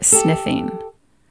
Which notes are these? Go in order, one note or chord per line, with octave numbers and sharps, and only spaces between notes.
G4 A4